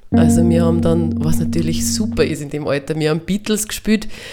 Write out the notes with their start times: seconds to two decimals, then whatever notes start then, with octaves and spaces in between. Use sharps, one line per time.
0.12 F#2 A#3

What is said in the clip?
Also wir haben dann, was natürlich super ist in dem Alter, wir haben Beatles gespielt